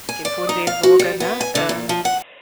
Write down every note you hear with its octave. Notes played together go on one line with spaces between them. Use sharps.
G#5
D5
D#4
F5
F#4
G3
B3
G#5
D3
A#2
F3
F#5